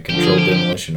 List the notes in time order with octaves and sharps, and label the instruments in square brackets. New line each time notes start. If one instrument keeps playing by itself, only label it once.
[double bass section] D3 F3 [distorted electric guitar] G4
[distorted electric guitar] G#4
G4
G4